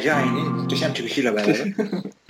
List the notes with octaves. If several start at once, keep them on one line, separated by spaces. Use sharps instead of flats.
C3 F3 A#3